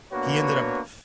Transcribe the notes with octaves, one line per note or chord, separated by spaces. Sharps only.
A#3 B3 D4 F#4 B4 C#5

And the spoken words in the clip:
He ended up